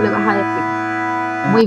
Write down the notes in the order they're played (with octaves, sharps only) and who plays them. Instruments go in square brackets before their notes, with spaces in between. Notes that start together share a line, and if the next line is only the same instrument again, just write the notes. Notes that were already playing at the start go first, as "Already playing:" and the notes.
Already playing: [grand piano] A2 [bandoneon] B3 E4 B4
[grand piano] C#3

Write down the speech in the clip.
le vas a decir, muy